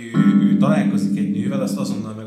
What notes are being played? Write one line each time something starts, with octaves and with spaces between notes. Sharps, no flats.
D#3 E3 G3 G#3 C4 D4